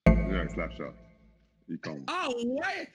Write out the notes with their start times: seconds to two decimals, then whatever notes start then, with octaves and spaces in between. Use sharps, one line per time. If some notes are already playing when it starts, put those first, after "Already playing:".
0.06 A1 F3 A3 C7 C#7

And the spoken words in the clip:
Ouais, Slapshot. Il compte. Ah ouais!